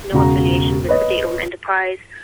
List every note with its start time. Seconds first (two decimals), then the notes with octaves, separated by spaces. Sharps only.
0.13 E1 C#3 F#4 A#5
0.89 B4 C#5 D#5